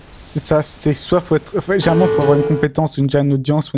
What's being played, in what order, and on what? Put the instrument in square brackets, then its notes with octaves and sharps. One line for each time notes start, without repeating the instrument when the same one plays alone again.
[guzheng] F#2 A3 B3 C4 D4 D#4
A2 C3 G#3 D4
D3 E3 B3 C#4 E4
A#3